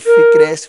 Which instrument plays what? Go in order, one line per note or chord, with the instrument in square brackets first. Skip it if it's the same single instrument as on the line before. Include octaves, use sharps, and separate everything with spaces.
[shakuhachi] A#4